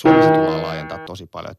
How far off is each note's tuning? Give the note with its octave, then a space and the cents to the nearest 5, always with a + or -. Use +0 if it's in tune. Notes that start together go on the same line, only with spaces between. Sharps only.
D#3 +35